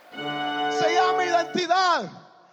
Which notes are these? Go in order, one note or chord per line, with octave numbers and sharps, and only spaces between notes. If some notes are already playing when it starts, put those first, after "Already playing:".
D3 F#5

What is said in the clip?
Se llama identidad.